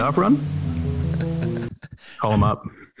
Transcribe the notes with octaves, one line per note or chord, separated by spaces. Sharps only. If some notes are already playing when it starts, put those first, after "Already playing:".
Already playing: C4
D#3
D3
F#2
E2
C#3
E3
E3
A#2